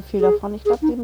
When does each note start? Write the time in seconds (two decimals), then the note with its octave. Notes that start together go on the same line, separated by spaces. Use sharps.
0.20 G#4
0.66 G#4
0.82 D#4